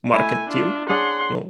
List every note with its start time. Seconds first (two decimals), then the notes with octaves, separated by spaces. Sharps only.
0.14 A3 E4 G#5
0.49 D4 F4
0.89 D4 G#4 C#5 F#5 C6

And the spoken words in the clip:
market team. Ну,